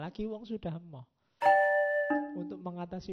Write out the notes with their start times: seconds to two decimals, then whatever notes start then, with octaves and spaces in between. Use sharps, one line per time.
1.42 D5 G5 A#5
2.10 D4